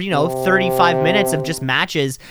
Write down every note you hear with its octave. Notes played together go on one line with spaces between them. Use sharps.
C3